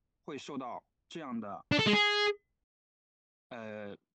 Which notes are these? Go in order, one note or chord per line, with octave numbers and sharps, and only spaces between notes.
D4
A4
G#3
G#4